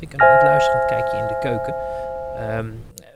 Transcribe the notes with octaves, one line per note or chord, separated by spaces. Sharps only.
C5 E5 G#5 F6 A#6